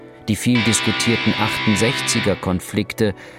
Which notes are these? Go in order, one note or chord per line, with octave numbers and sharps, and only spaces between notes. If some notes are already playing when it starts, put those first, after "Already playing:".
C3 E4